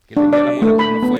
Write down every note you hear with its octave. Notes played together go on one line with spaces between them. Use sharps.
D4
D5
A3
B5
B3